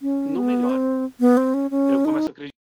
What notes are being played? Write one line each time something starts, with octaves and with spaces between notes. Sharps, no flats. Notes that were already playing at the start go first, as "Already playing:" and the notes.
C#4
B3
C4
B3
C4
C#4
C#4
D#4